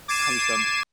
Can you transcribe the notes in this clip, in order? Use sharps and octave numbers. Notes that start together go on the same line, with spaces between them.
D6 G#6 A6 C7 D#7 E7